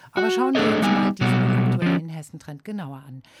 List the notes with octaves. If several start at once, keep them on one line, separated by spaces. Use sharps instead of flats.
F#4
A3 D4 G#4 A4 C#5 D#5
G3 B3 D#4 G#5
B2 F#3 G3 B3 F#4
F3 C#4